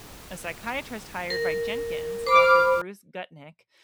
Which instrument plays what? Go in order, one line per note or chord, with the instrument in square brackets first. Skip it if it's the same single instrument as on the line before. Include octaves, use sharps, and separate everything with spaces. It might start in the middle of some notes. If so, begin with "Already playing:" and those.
[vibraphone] A#4
[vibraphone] C5 B5 [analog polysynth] D6 F6